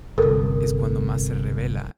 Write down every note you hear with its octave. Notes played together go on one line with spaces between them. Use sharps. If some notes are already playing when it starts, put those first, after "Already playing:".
G1 C2 A4 A#4